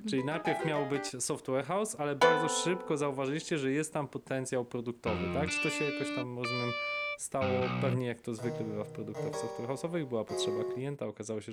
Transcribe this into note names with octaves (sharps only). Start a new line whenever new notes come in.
B4
D#4 G#4
D4 E5 G5 G#5
F4 G4 B4
G#4 D#5 F5
D4 G4
B3 C4 A4 B4
F2
D4
D5
G2
B1
B2 D#3
D3 D#3
G3 A#4 C#5
F3 G#3 F#4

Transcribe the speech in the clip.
Od... Czyli najpierw miało być software house, ale bardzo szybko zauważyliście, że jest tam potencjał produktowy, tak? Czy to się jakoś tam, rozumiem, stało pewnie jak to zwykle bywa w produktach software house'owych, była potrzeba klienta, okazało się,